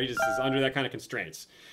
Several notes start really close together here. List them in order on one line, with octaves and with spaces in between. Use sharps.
F6 E5 G5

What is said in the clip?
He just is under that kind of constraints.